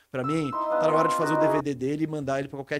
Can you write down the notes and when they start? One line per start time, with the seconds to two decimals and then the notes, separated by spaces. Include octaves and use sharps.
0.24 E6
0.52 D#4 E4 C6
0.70 B3 D4 D#5 F5
0.87 C4 F4 B4
1.20 D#4 F#4 D5
1.40 E4 G#4 C#5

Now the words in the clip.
Pra mim, tá na hora de fazer o DVD dele e mandar ele pra qualquer